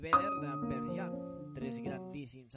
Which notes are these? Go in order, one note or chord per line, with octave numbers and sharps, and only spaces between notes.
C#4 D#6
D3
A#3
F3
C#4
D3
A#3
F#3